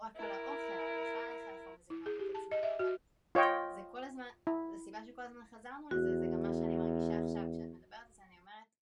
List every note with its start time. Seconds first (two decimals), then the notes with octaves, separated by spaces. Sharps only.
0.16 E4 A#4
1.90 E4
2.06 G#4
2.19 G4
2.35 A5
2.51 D#5
2.63 E5
2.79 F#4
3.35 F4 C#5 D#5 G5
4.47 E4
5.91 E2 F#4